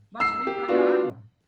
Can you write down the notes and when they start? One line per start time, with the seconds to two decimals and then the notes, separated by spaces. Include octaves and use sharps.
0.20 E6 C7
0.47 G4
0.68 B3 D4 F4 F#4